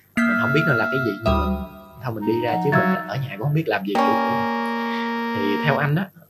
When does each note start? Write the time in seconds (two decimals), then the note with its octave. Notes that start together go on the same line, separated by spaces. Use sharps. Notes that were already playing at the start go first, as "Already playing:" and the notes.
0.17 A#3 E5 F5 G6 B6 C7
1.26 D2 G3 E5 D#6
2.22 D#4
2.48 F3 F#5
2.72 F#3 E5 F5 E6 G#6 A6
3.95 G3 A#3 C#4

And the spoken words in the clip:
mình không biết nó là cái gì nhưng mình thôi mình đi ra chứ mình ở nhà cũng không biết làm gì kiểu kiểu này thì theo anh á